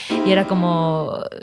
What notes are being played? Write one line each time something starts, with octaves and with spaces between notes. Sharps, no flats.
G#3 A#3 C4 D#4 E4 G4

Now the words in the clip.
y era como